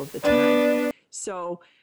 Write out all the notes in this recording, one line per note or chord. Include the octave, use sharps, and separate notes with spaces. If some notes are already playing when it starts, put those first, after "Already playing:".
B3 D4 B4 D5